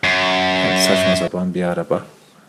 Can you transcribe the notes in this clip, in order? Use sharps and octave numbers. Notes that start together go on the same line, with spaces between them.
F#2